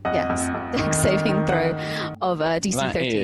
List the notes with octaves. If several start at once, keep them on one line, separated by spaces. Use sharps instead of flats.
F2 D#5 F#5
F2
F2
D#3
D#3
D#3
F#5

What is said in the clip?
Yes, dex saving throw of uh, DC That thirteen.